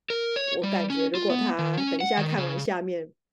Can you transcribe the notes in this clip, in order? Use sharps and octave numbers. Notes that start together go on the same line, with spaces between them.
A#4
C#5
G3
C#4
F4
B3
D#3
C#4
F#5
D#3
C#3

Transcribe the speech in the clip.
我感觉，如果他等一下看完下面，